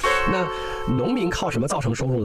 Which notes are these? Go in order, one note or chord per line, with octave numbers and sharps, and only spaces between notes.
F#4 A4 C5 C#5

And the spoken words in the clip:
那农民靠什么造成收入呢？